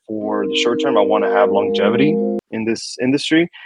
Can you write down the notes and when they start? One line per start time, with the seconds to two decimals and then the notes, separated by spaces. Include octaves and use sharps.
0.21 C4 D#4 A#4
0.70 C4 D#4 A#4
1.19 G#3 C4 F#4 A#4 F5
1.69 G#3 C4 F#4 A#4 F5
2.18 F4 C5 F5